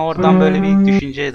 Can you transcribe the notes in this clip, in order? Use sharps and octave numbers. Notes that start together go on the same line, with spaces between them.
F#3
G3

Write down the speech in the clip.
oradan böyle bir düşünceye